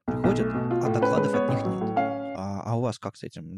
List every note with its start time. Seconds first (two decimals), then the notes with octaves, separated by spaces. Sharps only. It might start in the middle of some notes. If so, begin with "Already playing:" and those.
0.08 B1
0.24 B1
0.40 A3
0.55 B2
0.71 F4
0.86 A2
1.01 C#4 B4
1.17 G#3 B4
1.33 B3 C#5
1.49 A1
1.65 F#3
1.81 A2
1.96 C#4 F5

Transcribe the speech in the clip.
Приходят, а докладов от них нет. А, а у вас как с этим?